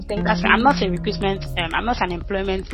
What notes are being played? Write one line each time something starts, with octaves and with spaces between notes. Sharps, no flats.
F3
A3
F3
E3
D3
C3